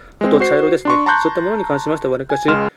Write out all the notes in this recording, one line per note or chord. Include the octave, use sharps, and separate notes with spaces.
G#3 C4
F#4 C5 C7
D4 C6 C#6
A5 A#5 C6 C#6 F#6 G6
G#5
C#2 G#3 C6 F6 E7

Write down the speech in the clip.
あと茶色ですね。そういったものに関しましては、わりかし